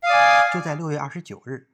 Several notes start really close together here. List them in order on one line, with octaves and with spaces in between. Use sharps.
F5 D#6 D5 G#5